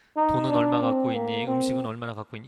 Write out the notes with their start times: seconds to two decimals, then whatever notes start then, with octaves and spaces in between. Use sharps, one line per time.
0.17 D#4
0.49 D4
0.82 C4
1.15 A#3
1.47 C4